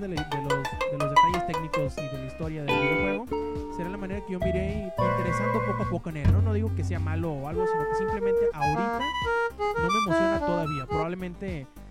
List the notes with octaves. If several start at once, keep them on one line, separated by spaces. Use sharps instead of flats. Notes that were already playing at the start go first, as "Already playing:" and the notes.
F#5
A4
B4
A5
C5
D#5
B5
F4
B4
C5
D#5
D3 G4 B4 F5 A5
C#7
D4 A4 A#5
A1 D#2 E5
A#2 G#3 B4 C5 D5 B5 C#6
F#2 C4
A4
A#4
G#5
A#3
B5
B5
A#4
G#4
A#4
D6
E4
D4
E6
G#4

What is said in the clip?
de, los, de los detalles técnicos y de la historia del videojuego, será la manera que yo me iré interesando poco a poco en él, ¿no? No digo que sea malo o algo, sino que simplemente ahorita no me emociona todavía. Probablemente